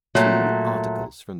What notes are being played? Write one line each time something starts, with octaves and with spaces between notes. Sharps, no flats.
A#2 F#3 A3